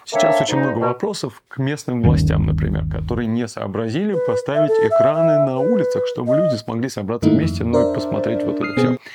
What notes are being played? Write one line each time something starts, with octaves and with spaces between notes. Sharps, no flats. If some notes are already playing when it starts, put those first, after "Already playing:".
A3 A#3 C4 D4 C#5 E5
D2 D#4
B2
G1 D#2 D#3 C#4
B4
E5
A4
E5
E5
B4
D#5
G2 D#3 A3 A#3 D#4 E4
F2
D4 A#4 C5 D5 E5
D#6 F6 C7
B2 B3 C4 G#4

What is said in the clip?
Сейчас очень много вопросов к местным властям, например, которые не сообразили поставить экраны на улицах, чтобы люди смогли собраться вместе, ну и посмотреть вот это все.